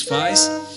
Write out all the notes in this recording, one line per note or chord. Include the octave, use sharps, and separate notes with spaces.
A#4
F5
D#4